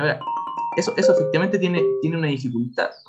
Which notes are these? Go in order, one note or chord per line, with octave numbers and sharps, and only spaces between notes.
C6
A#5
C#6
C6
A#5
G#5
G#5
C5
G#4
G4